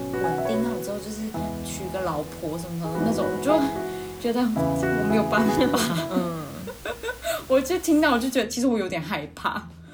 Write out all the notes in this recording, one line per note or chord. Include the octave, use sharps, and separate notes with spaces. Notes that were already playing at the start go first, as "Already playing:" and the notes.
Already playing: B2 F#3 C#4
F#4 B4
G#5
F#5
E5
C#5
F#4 B4
E2 E3 G#3
G#4
G#2 E3 G#3 B3 F#4 B4
C#5
F#4 B4
E4 G#4
F#4
E2 C#3 E3 B3 E4
F#4
E4 G#4
G#4
F#4 B4
G#4
F#4 B4
E4